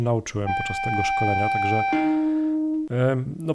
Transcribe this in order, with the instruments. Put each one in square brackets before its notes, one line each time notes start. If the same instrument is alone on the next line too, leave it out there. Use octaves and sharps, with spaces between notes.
[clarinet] G5
[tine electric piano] D#4